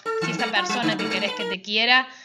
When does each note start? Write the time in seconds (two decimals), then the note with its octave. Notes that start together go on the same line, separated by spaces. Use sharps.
0.06 A4
0.22 D#3
0.39 G#3
0.56 F4
0.69 G3
0.82 D3
0.99 G#3
1.10 G#3
1.28 B4
1.40 A#4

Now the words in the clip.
si esa persona que querés que te quiera,